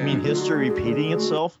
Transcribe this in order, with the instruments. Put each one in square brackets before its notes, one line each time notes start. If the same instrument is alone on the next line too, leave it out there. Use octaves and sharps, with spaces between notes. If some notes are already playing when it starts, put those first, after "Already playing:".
Already playing: [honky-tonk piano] F#3 G#3 D#4
[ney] D4
[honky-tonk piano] D3 [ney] F4
[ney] F#4
[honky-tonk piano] G#3 [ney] G#4
[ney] F#4
[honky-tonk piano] D3 [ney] G#4
[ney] G#4
[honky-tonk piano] G#3 [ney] F#4